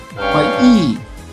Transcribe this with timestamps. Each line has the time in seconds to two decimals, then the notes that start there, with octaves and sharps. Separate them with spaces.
0.18 G2 C#4 C#5 F5 G5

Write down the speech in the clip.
まあ、いい